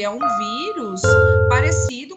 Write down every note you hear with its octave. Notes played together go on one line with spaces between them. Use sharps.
F5 D#6
F2 G#2 A4 C5 F6